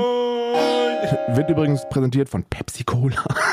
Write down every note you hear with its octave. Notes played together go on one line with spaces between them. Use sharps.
C#4 D#4 F4 G5